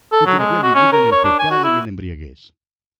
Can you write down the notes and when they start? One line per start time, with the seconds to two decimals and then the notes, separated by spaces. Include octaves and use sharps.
0.12 A4
0.26 F#3
0.39 G#3
0.63 F#4
0.75 C#4
0.93 A#4
1.12 C#5
1.24 D4
1.39 G#5
1.51 F#4
1.64 E4